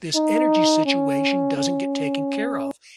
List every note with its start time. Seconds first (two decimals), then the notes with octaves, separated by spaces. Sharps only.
0.15 D#4
0.85 C#4
1.57 C#4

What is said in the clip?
this energy situation doesn't get taken care of.